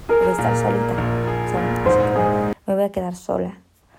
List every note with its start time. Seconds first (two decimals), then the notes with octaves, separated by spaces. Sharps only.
0.09 G#4 A#4
0.38 A#2
0.68 A#3
0.98 A#1
1.27 G#4
1.57 A#2
1.86 G#2 C5
2.15 G#3 G#4